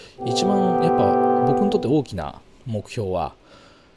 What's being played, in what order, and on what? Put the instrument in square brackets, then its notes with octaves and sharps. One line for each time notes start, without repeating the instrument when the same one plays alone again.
[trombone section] A2 C3 B3 G4